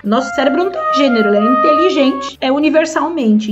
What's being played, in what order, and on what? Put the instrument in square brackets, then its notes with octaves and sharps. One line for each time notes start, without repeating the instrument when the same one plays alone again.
[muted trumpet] F5
D#5
F5
D#5
C#5